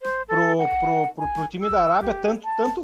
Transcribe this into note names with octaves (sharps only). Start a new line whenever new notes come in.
C5
A4
F#5
G#5
E6
G4
A5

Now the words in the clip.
Pro, pro, pro, pro time da Arábia, tanto, tanto